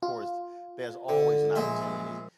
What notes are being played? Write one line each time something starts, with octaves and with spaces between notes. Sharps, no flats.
F4
D3
A#1 G#3 E5